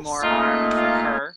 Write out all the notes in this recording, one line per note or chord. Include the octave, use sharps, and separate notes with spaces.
A#2 A3 D#4 F4
F4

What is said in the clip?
more harm for her.